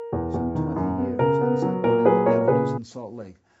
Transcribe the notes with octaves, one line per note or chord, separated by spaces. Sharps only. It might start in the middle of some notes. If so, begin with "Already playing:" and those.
Already playing: A#4
E2
E2
D#3
F#2
B3
C#3 A#4
B3
F#3
A#2 A#4
F#3 G#4 B4
A#2 A#4 C#5
A#4
C#3 G#4 B4